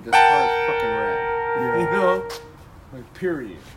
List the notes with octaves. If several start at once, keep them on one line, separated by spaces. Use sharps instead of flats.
A#4 F#5 G5 A5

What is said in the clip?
This car is fucking red. Yeah. you know? Like period.